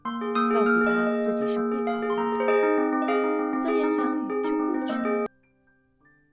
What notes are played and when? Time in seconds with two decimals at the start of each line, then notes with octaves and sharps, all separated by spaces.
0.05 A#3 C6
0.21 G#4
0.35 A#3 D#6
0.50 G#4
0.66 A#3 F6
0.81 G#4
0.87 D#5
0.96 A#3
1.07 D#5
1.12 G#4
1.26 A#3
1.42 G#4
1.57 A#3
1.72 G#4
1.87 A#3 F5
2.02 G#4
2.10 C6
2.18 A#3 A#5
2.32 G#4
2.40 C5
2.48 G#4 D#5
2.63 D#4
2.78 C4
2.93 C4
3.02 D#5
3.08 G#4 F5
3.24 D#4
3.39 C4
3.53 C4
3.68 G#4
3.84 D#4
3.98 C4
4.13 C4
4.30 G#4
4.44 D#4
4.59 C4
4.74 C4
4.82 C5
4.89 A#3 D#5
5.05 G#4